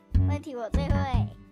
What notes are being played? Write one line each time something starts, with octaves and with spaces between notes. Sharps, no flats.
F#2
E2
G#2
F#2
G#2